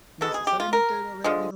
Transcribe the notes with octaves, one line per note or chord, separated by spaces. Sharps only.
B2 G#3 B3 A4
G#4
G4
F4
A#4
D3 F3 G#3